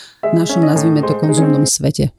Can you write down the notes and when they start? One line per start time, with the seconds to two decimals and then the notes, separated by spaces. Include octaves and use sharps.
0.23 G#3 E5
0.49 C#4
0.63 D#5
0.76 A2
1.03 G#3 C5
1.23 D#4
1.29 G#3
1.37 C#4
1.42 C4